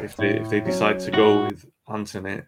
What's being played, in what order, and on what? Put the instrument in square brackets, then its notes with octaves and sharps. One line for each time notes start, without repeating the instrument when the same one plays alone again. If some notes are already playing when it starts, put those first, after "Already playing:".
[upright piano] A2
F#3 C#4
[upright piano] A2 [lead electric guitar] F#4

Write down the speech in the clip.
if they if they decide to go with Antony.